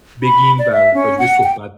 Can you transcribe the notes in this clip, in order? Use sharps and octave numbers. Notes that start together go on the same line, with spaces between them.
B5
D5
E5
C#4
F#5
G5